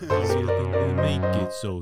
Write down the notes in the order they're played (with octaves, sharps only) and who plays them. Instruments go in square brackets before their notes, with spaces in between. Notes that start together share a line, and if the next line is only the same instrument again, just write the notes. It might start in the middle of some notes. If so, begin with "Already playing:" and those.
[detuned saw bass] F#2 [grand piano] A4 C5
[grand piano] A4
G4 A#4
A#4 D5
A#4 D5
C5 D#5
C5 D#5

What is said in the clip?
how do you think they make it so